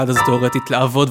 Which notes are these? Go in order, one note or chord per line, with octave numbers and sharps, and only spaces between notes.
A#5 B5 D6 E6 A6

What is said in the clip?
עד אז תיאורטית לעבוד